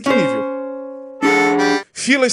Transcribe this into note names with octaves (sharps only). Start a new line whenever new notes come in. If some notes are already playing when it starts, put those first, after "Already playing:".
C#4 C5
D4 G#4 A4 F#5
G3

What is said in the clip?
que nível? Filas